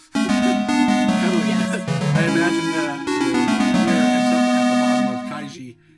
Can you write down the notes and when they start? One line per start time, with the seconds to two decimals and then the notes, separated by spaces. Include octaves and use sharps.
0.15 A3 C#4
0.29 G#3 B3
0.42 G#3 B3
0.69 B3 D4
0.88 G#3 B3
1.08 F#3 A3
1.88 C#3 E3
2.01 D3 F#3
2.15 E3 G#3
2.27 C#4 E4
3.07 D4 F#4
3.20 C#4 E4
3.34 B3 D4
3.48 A3 C#4
3.60 G#3 B3
3.74 F#3 A3
3.87 G#3 B3